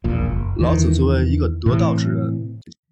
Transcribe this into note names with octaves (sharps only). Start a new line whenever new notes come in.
E1 A#1 A#2
F#1
E2 D#3 E3
A2 C3 E3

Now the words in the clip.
老子作为一个得道之人，